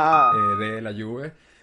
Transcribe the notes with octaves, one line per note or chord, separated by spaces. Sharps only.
D#6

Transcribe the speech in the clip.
eh, de la Juve.